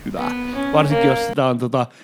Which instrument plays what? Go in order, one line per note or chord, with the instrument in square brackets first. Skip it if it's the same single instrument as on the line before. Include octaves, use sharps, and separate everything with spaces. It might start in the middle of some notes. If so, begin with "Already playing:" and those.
[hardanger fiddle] B3
C#4
A#3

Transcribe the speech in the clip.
hyvää. Varsinkin jos sitä on, tota,